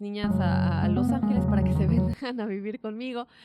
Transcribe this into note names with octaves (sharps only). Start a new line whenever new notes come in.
G#3
F#2 C#3 F#3
G#3
B3
A#3
G#3
E2 C#3 F#3
G#3
F#3
D#3
E3
F#3